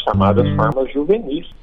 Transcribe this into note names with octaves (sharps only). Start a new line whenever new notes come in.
G2
D3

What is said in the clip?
chamadas formas juvenis.